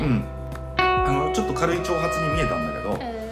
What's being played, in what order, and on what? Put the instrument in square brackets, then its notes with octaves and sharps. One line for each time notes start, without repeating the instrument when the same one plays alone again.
[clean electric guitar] F#4
[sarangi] D#5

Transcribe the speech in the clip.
うん。あのちょっと軽い挑発に見えたんだけど